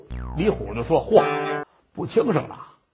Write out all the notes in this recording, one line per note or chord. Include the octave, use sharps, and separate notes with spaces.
B1
D3 D#3 G4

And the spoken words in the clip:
李虎就说：“嚯，不轻省了，